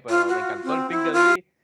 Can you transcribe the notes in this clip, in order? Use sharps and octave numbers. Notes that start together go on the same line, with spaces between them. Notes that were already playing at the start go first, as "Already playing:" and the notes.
F4
F#4
C4
E4
F4